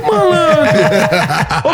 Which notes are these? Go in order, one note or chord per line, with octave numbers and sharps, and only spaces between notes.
D#5